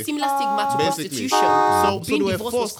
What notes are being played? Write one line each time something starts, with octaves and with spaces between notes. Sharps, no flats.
C#4
D#4 F#4 G#4